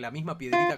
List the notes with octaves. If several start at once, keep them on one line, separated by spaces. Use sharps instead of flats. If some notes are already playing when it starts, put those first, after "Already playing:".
F4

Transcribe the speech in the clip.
la misma piedrita